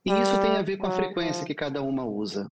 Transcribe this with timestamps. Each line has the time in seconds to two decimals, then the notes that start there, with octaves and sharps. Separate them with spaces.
0.09 G3
0.82 F#3
1.18 F3